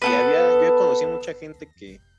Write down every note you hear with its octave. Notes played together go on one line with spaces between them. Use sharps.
B3 A4 B4